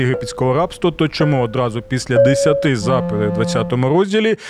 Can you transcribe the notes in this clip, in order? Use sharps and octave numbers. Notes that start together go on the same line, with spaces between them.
B4
C5
C#5
F3